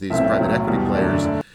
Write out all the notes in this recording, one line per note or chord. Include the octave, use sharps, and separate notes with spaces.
B1 B2 A3 C4 E4 E5
B1 A2 F#3
E2 B2 G3
F#2 D3 A3 D5
D3 A3